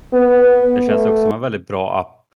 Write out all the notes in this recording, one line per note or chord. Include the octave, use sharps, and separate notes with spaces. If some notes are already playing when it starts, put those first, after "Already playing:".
B3
A3